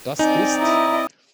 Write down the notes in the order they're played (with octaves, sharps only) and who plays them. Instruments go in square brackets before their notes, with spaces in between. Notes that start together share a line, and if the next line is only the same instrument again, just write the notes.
[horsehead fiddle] C4 D5 [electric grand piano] D#4 [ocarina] G#5
[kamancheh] E4 D#5 [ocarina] A#5